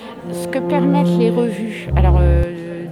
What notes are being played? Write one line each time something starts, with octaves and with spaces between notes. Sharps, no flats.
F3
C#2